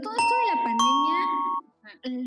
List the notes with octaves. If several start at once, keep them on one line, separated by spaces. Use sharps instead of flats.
A#5
C#6